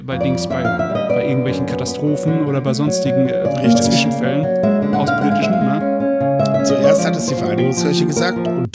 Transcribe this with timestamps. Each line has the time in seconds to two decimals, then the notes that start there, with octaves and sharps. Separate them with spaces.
0.12 F2
0.21 D5
0.30 G3
0.50 F2 E5
0.65 F5
0.70 D3
0.79 E5
0.90 G3
0.95 D#5
1.09 B3 D5
1.29 D3
1.48 F#2
1.69 B3
1.87 B3
2.07 F#3
2.27 D3
2.47 D3
2.66 A3
2.86 F#3
3.06 F#3
3.25 F#3
3.45 C#3 D5
3.64 A#3
3.75 D5
3.84 C#3
4.04 A#3
4.24 F#3
4.43 F#3
4.63 G#3 E5
4.82 D3
4.93 F#5
5.02 D3
5.08 F5
5.21 G#3 F#5
5.31 F5
5.42 G#3 E5
5.53 F5
5.61 G#3
5.80 C#4
6.00 C#4
6.20 C#3
6.39 G#3 E5
6.54 C#4 E5
6.69 D#5
6.79 G#3
6.84 C#5
6.98 F3 D5
7.18 D#2
7.28 C5
7.37 F3
7.43 F#4
7.58 D#2 G4
7.77 F3
7.96 D#2
8.16 D#2 A#4
8.36 F3
8.45 E5